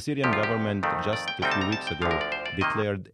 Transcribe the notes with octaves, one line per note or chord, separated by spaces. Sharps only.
D2 C3 F3 G4
F4
G4
F2 D#3 A3 C4
D5
G5
D2 C3 G3 C4 D#4 G5
A5
A#5
A5
G5
D2 D3 F3 F5
A#4
D5
C5
D5
C3 D#3 A#3 D#5